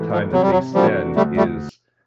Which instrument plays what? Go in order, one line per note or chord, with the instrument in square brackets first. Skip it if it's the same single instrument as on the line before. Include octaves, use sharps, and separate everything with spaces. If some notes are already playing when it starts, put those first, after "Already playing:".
Already playing: [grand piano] G#2 E3 A3
[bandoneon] F3
[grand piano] C3 [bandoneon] F#3
[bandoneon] G3
F#3
[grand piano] E3 A3 D4 F#4 [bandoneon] F3 G3
[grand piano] D2 [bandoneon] G3 A3
[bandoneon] G3 A3